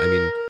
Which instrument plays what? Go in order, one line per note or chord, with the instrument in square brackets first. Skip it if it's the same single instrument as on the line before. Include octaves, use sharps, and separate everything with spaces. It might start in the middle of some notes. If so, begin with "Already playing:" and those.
Already playing: [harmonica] A#4